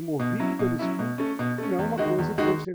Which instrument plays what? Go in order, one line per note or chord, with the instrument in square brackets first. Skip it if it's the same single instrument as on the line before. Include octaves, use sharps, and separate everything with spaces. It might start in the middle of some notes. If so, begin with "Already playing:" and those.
[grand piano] B2
F#3 C#4 E4
B2
F#3 C#4 E4
B2
A3 C#4
B2
A3 C#4
E2
D#3 G#3 D#4 F#4
E2
D#3 G#3 D#4 F#4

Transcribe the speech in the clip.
movido pelo Espírito e não uma coisa que deve ser